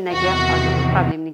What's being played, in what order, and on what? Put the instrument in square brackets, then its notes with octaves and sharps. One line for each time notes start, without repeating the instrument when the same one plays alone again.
[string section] E2 C3 D#3 F#4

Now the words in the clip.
nəqliyyat problemini